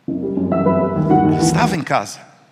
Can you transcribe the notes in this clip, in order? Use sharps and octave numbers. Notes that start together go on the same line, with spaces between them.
F#1
G3
F#2
E3 E5 E6
F#2 B4 B5
G3
D#2
D#3 F#4 F#5
D#2
E3